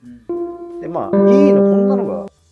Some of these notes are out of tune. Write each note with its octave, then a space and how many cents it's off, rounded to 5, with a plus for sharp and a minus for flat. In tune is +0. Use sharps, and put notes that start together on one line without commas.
F4 -20
G3 +20